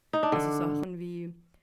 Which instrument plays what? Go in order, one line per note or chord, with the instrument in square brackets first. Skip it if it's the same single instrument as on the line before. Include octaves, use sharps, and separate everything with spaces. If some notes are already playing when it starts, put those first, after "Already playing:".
[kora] D#4
D4
D3